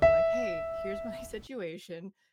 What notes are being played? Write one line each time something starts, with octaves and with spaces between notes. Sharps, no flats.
E5